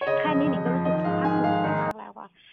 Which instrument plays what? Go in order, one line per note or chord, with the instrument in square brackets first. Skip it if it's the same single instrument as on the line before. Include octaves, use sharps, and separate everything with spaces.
[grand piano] C#5
C#3 D#5
F2
F2
F3
D#3 D#5
G#2 F5
D#3 G#5
G#2 F5
D#3 D#4